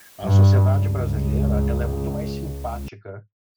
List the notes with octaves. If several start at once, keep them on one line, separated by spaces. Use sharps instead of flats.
G2
C#2